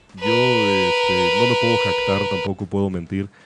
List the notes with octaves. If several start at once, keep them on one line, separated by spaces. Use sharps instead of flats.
A#4 B4